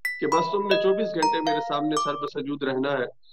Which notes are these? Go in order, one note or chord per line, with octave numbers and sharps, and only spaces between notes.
B6
B5
D#5
A#5
F5
D6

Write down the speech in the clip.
کہ بس تم نے چوبیس گھنٹے میرے سامنے سر بسجود رہنا ہے